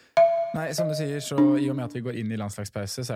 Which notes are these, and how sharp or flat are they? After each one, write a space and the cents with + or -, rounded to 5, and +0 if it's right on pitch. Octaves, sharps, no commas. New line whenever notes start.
E5 +30
D#5 -10
D4 +0